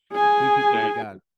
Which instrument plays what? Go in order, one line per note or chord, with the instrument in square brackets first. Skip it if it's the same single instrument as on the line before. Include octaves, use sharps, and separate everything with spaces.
[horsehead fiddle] G#4 G#5